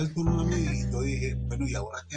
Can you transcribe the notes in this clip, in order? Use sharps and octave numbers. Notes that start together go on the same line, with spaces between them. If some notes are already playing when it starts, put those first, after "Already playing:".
C2 B2 D3 G3